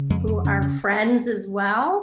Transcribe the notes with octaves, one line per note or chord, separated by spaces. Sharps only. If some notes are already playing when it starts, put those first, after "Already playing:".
Already playing: C#3
F2 G#3
F2
C#3
C#3